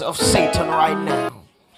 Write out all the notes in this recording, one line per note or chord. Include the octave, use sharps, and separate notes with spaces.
A3 B3 C4 D#4 A4 A#4
C#5 D#5 E5 F#5 G#5
F#4
A5 D#6 G6
G3
E4 F4 G#4 C#5 D#5 F5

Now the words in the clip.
of Satan right now.